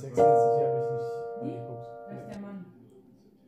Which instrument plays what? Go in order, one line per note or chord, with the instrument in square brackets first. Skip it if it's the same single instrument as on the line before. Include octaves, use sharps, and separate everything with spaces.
[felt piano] A#4 D5 F5